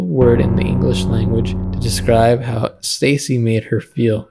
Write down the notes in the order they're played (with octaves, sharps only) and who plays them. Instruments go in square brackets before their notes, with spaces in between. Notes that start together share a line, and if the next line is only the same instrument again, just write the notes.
[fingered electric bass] D1 F#2 F#3